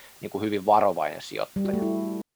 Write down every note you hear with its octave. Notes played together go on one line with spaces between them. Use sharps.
G3
F#4
A3
E4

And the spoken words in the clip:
niin kuin hyvin varovainen sijoittaja.